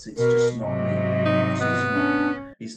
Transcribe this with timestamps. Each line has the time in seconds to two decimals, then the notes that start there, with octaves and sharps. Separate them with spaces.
0.18 B2 A#4
0.60 G#2 C3 F#3 D#5
1.26 D#4
1.61 B3
1.93 C#4 D4